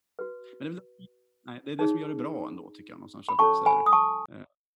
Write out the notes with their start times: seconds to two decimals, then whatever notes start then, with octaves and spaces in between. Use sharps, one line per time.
0.19 F#4 B4
1.79 D#4 G#4 C#5
3.29 B5
3.39 C#4 F#4 A4 C#5 A5 C#6
3.66 G#5 B5
3.86 D#6
3.92 A5 C#6